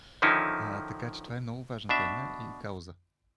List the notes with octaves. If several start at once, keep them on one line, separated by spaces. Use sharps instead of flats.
D3 D#3 F3 C#4 D#4 E4
B2 D4 E5